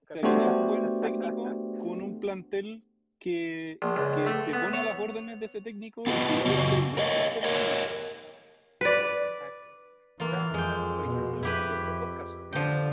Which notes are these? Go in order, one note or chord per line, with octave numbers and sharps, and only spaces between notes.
A3 B3 D4 F#4 G4 C5
A#1
C#2
A3
B3
C#5
B3 F4 G4 A#4 B4 D#5
F#2 C#3 F#4 D#5
A#4 C#5 D#5
A#4 C#5 D#5
B4 D5
E3 A#3 F4
F2 G#3 G5
B2
F2 E4 G4 B4
D3 F3 G5